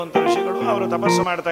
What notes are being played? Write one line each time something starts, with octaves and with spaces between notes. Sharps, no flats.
A#3 G4
F4
G4
A#2
F3 A#4